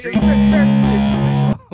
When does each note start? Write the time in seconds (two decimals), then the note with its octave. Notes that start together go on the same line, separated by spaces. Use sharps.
0.15 A3
0.21 C#2 G#3
0.52 C#3
0.82 C#2
1.14 C#3